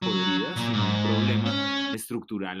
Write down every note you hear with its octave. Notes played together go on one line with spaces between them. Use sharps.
F#3
A#2
G#2
C#4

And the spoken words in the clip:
podridas, sino un problema estructural